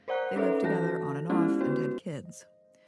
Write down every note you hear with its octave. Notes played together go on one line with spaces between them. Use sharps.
A#4 C5 D5 F#5 A#5 F#6
C#4 D#4 A4 B4 C#5 E5
E3 F4 F#4 A4 A5 A#6
G#3 B3 C#4 E4 F4 G4
B3 F#4 B4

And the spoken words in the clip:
They lived together on and off and had kids.